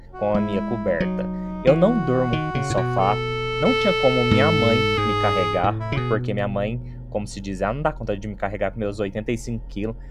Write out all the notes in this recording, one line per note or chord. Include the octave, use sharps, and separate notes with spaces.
F#4
G#3 E4
F#3 D#4
E3 F#4
D#3
C#3
A2
B2
A4
A4
G#2
G#2 G#4
A2
E4
C#3
B2 G#4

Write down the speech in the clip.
com a minha coberta. Eu não durmo em sofá, não tinha como minha mãe me carregar, porque minha mãe como se diz, ela não dá conta de me carregar com meus 85 quilos.